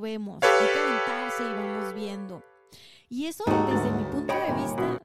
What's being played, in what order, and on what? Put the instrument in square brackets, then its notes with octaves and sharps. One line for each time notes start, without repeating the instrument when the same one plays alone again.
[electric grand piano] G4 A4 B4 C#5 F5
[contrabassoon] D#2 [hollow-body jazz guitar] G#2 F#4 [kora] D#4 A4 [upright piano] F#5 G5
[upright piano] G1 B4 A6 [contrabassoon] D2
[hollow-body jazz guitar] C#5 G5 B5 [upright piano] D#5 C#7
[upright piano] G1 A#2 [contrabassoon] D#2
[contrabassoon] D#1 [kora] B2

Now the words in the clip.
vemos, hay que aventarse y vamos viendo. Y eso, desde mi punto de vista,